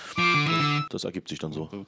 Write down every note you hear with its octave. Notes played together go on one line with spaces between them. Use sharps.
F3 D6
D3
E3 E6
D3